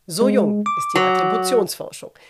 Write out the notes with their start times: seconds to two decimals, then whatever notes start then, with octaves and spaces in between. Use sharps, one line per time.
0.21 G#3
0.66 D6
0.95 F#3